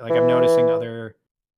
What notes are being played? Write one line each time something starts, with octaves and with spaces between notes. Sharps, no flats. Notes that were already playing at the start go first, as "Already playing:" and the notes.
E3